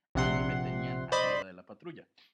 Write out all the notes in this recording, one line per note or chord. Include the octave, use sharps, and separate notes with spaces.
A#1 C3 F#5 C6
C5 D5 D#5 B5